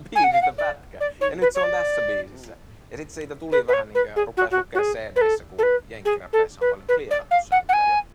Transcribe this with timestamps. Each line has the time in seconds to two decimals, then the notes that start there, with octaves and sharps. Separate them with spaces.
0.15 G#5
0.24 F#5
0.33 F5
0.42 F#5
0.58 D5
1.00 D5
1.21 C#5
1.41 B4
1.55 C#5
1.63 D5
3.52 B4
3.68 B4
3.73 C#5
3.95 B4
4.16 G#4
4.37 F#4
4.51 F#4
4.74 F#4
4.79 G#4
5.16 B4
5.21 A4
5.58 A4
5.63 B4
6.05 G#4
6.33 A4
6.61 B4
6.88 B4
7.11 D5
7.31 F5
7.52 F#5
7.69 F#5
7.73 G#5